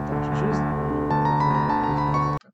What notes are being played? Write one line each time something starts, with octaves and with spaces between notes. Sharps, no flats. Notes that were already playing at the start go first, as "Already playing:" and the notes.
Already playing: D2
D3
D2
D2
D2
D3
D2 A5
A#5
D3
B5
D2 A#5
D3 A5
A#5
D2
B5
D3
C#6